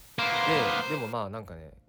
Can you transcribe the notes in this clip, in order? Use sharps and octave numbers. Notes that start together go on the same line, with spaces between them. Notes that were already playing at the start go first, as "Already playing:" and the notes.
A#3 B3 C5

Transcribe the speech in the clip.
ででもまあなんかね